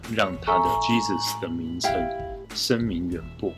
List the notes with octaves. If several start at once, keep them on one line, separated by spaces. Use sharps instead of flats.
C#5
A4 E5 G#5 A#5 C#6
E4 G4 F5 G5